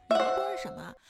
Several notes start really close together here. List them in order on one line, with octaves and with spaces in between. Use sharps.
E5 F#5 C5